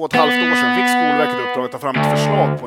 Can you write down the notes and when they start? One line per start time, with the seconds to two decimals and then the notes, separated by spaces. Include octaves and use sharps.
0.15 B3
1.96 D2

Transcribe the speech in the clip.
och ett halvt år sedan fick Skolverket uppdrag att ta fram ett förslag på